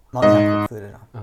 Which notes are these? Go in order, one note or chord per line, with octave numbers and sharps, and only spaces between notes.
G#2 D#5